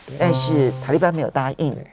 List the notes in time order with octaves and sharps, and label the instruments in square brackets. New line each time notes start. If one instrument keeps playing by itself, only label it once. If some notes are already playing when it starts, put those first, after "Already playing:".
[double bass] C3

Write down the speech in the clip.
但是塔利班没有答应，